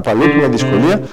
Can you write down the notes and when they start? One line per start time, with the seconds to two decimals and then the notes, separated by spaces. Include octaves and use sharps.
0.21 D3
0.60 C3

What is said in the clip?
παλούκι, μια δυσκολία,